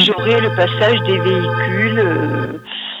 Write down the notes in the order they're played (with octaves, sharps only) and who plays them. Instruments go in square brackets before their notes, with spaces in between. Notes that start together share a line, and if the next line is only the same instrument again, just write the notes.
[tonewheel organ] A#2 A4 C5 A5 D#6 G6